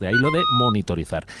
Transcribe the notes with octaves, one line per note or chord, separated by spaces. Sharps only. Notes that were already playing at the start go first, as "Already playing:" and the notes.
F#6
C6
D#6